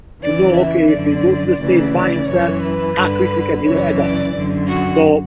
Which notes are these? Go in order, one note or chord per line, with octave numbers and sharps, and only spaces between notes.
E2 C#3 E3 D5
E5
F#2 D3 D5
D2 C#3 E3
D5
F#2 E3 C#5
B4
G2 D3
F#2 C#3 E3 C#5
D5
F#2 D3
F#4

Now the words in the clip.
To know, okay, if he go to the states by himself, how quickly can he adapt? So